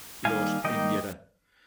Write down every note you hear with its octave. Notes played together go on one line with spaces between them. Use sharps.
D#3 G3 A#3 D#4 F5 G#5
D#3 G3 A#3 D#4 D#5 G5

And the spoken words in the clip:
los enviará.